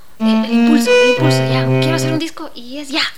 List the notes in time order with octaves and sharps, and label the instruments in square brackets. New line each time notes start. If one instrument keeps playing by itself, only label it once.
[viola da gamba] A3
A#3
B4
C3
C3